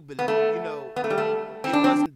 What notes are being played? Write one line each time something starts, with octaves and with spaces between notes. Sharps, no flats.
B3
A3
B3
A3
G3
A3
C4
D4
C4